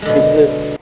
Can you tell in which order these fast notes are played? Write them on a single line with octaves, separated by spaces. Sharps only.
G#3 D3 B2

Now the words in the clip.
He says,